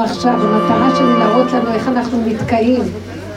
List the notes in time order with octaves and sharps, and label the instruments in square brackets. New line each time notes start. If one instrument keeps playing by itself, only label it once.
[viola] F3 D5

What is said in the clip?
עכשיו, המטרה שלי להראות לנו איך אנחנו נתקעים.